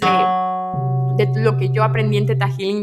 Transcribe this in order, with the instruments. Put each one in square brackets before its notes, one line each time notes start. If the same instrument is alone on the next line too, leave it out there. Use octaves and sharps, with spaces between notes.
[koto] F#3
[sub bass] C3